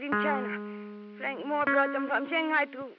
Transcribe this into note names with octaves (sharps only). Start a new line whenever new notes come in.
G#3
C#4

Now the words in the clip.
in China. Frank Moore brought them from Shanghai to